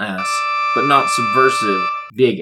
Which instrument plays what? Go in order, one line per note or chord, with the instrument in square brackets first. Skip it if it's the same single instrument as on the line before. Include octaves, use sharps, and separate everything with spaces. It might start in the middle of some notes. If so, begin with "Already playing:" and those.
[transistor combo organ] D5 D6 E6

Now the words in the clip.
s, but not subversive, big